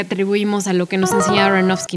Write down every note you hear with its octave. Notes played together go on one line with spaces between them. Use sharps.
F#4
A#4
D#5
F#4
E5